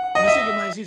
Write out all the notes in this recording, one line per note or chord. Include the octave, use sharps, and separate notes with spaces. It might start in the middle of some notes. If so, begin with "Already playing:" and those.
Already playing: F#5
D#5
E5